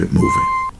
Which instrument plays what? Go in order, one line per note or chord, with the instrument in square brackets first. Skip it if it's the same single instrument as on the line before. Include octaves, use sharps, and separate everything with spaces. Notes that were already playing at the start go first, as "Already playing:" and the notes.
[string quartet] C6